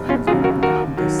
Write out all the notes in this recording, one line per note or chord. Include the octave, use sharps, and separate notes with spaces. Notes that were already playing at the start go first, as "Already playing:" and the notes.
Already playing: F1
C#4 F4
D#2 C#3 F#3 F4 G#4
F#4 A#4
D#2 F#4 A#4
D#3 F#3